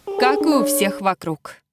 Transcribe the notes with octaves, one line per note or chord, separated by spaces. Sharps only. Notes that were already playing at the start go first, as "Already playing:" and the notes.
G4
G#4
G#4
D4
C#5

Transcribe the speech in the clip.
как и у всех вокруг.